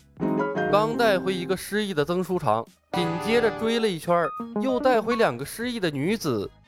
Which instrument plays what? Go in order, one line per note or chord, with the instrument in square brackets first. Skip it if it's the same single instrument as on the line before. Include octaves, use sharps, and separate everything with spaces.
[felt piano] E3 F#3 G#3 C4 D#4
G#4 C#5 B5 F6
G#1 F#3 G#4 D#5 F5 G6
D#3
D#1 C4
[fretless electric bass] D1 E3 [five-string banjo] G3 [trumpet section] D4 [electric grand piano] G#4 F#5
[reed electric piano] D#6
A#3
G#3
D#5
D4
A3
C#6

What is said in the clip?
刚带回一个失忆的曾书长，紧接着追了一圈，又带回两个失忆的女子，